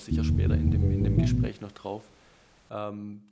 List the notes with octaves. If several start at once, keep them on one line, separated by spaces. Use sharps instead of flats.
D#2
F1
D#2
F1
G2
A1
B2 E3